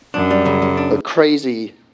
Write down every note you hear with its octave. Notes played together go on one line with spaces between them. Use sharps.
F#2 D4
G3
C#3
C#3
D4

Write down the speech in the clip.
a crazy